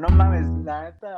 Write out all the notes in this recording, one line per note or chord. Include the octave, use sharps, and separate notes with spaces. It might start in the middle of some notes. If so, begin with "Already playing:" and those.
E2